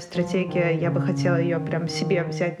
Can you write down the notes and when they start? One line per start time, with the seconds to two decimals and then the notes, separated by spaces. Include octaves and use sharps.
0.14 F3
0.49 D#3
0.83 C#3
1.17 C#3
1.52 D#3
1.86 D#3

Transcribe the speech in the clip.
стратегия. Я бы хотела ее прям себе взять